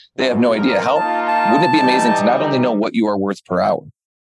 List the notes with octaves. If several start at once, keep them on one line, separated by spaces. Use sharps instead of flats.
C2 F#2 B2
A1 F2 A#4
A#3 D#4 F4 A5
A5
E3 G3 D#4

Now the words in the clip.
They have no idea how wouldn't it be amazing to not only know what you are worth per hour,